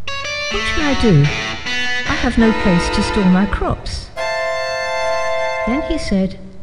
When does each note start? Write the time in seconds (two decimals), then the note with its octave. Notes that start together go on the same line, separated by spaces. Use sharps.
0.08 C#5
0.25 D5
0.51 A3
0.80 F#3
1.25 A2
1.67 B3
2.06 D#2
2.40 D#4 F4 A4 B4 B5
4.16 C5 E5 F5 A5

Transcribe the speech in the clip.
What shall I do? I have no place to store my crops. Then he said,